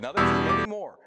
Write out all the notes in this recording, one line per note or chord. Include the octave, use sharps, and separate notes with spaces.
E2 B2 G3 E6
D6